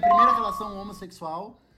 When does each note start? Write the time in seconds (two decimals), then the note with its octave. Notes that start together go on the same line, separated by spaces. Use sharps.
0.03 F5
0.11 C6
0.19 D6
0.26 C#6